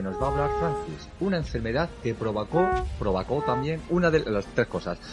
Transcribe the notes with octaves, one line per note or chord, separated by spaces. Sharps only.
G#4
F#4
A4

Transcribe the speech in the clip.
nos va a hablar Francis. Una enfermedad que provocó, provocó también una de las tres cosas.